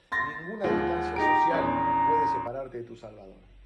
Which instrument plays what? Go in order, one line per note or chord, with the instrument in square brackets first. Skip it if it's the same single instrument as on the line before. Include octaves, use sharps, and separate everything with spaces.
[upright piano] C6 A6 A#6
[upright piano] D#2 F3 G#3 [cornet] F#5
[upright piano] D#4 G4 D7 [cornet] A#5
[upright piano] A#1 E2 C#4 [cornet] A#5